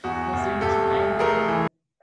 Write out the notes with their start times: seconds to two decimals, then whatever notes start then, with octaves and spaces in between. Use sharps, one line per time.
0.04 E2 F#4
0.33 F1
0.61 F1 G4 A4
0.91 F1
1.19 A3 G#4 A#4
1.48 E3